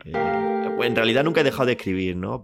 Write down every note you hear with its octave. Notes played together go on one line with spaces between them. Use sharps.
A3 G4 A#4 F5